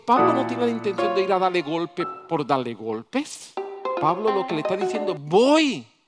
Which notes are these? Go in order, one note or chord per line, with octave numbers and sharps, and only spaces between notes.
A#2 E4 A4 D5 F#5 D#6
F4 C#5
E6
G4
C5
F4
C#5
C4
A3
D#5
F#4
D4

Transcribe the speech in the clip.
Pablo no tiene la intención de ir a darle golpe por darle golpes. Pablo lo que le está diciendo, voy,